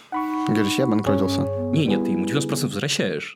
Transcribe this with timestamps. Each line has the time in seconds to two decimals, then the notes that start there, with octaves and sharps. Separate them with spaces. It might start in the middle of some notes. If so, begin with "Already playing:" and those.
0.12 D#4 F#5 B5 C#6
1.06 G2 C#4 G#4 C#5
1.56 B3
1.86 G3 B3 E4 G#4